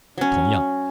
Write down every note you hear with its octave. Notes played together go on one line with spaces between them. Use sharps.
F#3 C#4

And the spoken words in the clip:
同样，